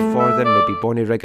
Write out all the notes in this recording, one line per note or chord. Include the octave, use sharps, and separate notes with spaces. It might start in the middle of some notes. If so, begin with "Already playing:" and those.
Already playing: A3
E5
D5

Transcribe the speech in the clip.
for them. Maybe Bonnyrigg